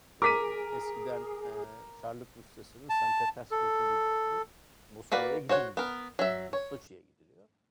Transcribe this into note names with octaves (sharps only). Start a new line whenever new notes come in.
G#4 A#4 D6 B6 D#7
A5
A4
A#3 F#4 B4 D5 F#5
F#4 C5 C#5 F#5
B3 A#4
F#3 E5
C#5